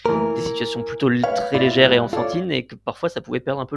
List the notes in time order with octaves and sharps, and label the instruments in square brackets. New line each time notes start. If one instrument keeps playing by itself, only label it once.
[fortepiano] E3 A#3 [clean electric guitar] A#4
[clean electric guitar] B4 F5 [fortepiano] C#5
[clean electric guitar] A#2 E4 F4 [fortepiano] D5
[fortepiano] G3 F#6
[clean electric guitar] F4 D5 [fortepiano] A4 C#5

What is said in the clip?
des situations plutôt très légères et enfantines et que parfois ça pouvait perdre un peu